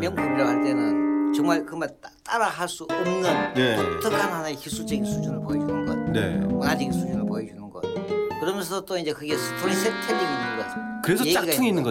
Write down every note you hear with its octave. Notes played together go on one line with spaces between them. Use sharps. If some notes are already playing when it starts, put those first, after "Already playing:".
D4 D#4 G4 G#4 C5
E4 A#4 B4
C5
F3 G3 G#3 A#3 B3 D4
C4 C#5
G4 G#4
G#3 D4 E4 G4 G#4 A#4
A3
G#3
D#3
D4
B4
A#3
E3
G3
B3
C4
F3
G#3
A#4
G3
G#4
A5
B2 A#3 E4 C5
G3 C#4 D#4 F#4 G4
F4 B4 F#5 C#6 G#6
B3 F#6
A3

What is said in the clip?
명품이라고 할 때는 정말 그만 따- 따라할 수 없는 예. 독특한 하나의 기술적인 수준을 보여주는 것, 네. 문화적인 수준을 보여주는 것. 그러면서 또 이제 그게 스토리텔링이 있는 것. 그래서 짝퉁이 있는 것.